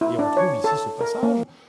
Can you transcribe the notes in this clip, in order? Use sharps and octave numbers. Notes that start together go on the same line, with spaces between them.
E4
D4
C#5
A4
A#4
A#3